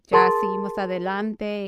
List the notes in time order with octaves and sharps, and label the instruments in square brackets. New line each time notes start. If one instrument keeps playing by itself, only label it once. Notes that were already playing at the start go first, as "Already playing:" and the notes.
[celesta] G#4 A#4 A5 C6 A6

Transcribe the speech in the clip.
ya seguimos adelante